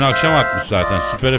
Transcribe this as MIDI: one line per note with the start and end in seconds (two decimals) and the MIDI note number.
0.11 0.61 72
0.11 0.61 76
0.11 0.61 77
0.81 1.15 65
0.81 1.15 74
0.81 1.15 75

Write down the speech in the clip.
akşam atmış zaten. Süper